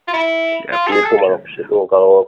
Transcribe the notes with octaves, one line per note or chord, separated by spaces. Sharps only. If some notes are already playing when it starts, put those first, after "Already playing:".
F4
E4
F4
A4
G#4
A4